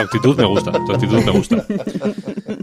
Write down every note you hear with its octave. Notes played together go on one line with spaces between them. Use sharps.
C3 C6
F2
A#5
G#3
F3 A#5
C3
F2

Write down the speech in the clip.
actitud me gusta. Tu actitud me gusta.